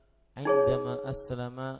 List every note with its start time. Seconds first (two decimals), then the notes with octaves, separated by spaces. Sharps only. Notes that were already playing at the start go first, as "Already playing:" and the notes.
0.45 D#4 G#4 C#5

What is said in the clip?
عندما أسلم